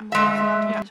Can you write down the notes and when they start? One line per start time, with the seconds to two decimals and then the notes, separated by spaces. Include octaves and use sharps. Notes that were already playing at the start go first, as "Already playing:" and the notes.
0.12 G#3 E5